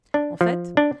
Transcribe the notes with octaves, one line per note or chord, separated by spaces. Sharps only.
D4
F3
D4